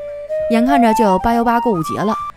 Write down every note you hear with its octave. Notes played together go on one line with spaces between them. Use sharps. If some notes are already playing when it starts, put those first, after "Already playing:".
Already playing: D5
D#5
F5
A5
A#5
G5
G5
A#5
D#6
D6
C6
D6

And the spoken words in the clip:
眼看着就要八幺八购物节了，